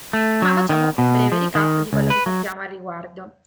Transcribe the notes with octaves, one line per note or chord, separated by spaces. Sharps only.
A3
F#3
D#3
B2
F3
D#3
C#2
B4
F#3